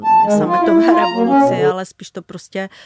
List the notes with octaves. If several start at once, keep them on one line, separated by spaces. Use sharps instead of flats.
A5
G#3
D#3
F4
E4
E4
F4
A#5
A#3
C#4
B2
D3